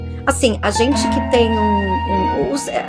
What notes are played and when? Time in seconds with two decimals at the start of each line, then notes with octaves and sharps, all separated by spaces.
0.75 A5
0.91 A3 C4 A#5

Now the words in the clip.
assim, a gente que tem um, um os,